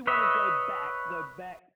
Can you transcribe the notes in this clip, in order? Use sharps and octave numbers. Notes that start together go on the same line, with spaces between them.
B4 C#5 D#5 E5